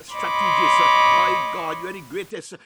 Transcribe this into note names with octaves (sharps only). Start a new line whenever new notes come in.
C#5 D#5 B5 C6 D6